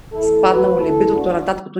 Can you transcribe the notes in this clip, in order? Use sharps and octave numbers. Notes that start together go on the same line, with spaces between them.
E2 E3 A3 E4 A4
F#4 B4
E4 A4
D4 F#4